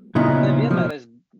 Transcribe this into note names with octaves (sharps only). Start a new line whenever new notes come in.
A#2 C#3 B3 D#4 E4
B1 F3